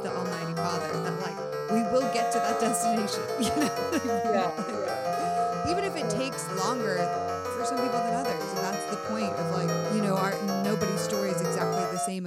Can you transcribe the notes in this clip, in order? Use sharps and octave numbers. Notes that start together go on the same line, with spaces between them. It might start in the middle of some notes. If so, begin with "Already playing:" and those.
Already playing: C2
B2
G#3
F#4
E2
G2 G4
F#4
D#3
D#4
A1 D4
D3
G3
D2
D3
F3
D2
F3 C#4
A#3 C#4
A#2 C#4
C4
A2 C#4
F3 F4
A#1 F4
B2 G4
G#3 A4
B1 A4
C#3 A4
F#3 A#4
F#2 B4
F#3 A#4
A#3
A#2
D#3
F#3
G#2
C3 G4
F3
G#4
F2
A#2
F3
A#1
C3
E3
E2
D3 A4
F#3
A#4
D2
D3
F3
F#2
F#3
B3
A#2
C3 B4
F3
F2
D#3 B4
G3 C5
D#2 C#5
D#3 D#5
F#3
G#2
G2
E3
A1
G#2 D#5
E3
A1
C3 D5
D#3 C5
C#2 C#5
E3 D5
A3 D#5
G#2 D5
G#2 C#5
E3
A1 A#4
A2 E5
F5
F#3
E5
F5